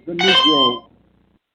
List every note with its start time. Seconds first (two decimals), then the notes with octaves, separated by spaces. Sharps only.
0.21 F#5
0.28 C5
0.35 C6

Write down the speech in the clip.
the Negro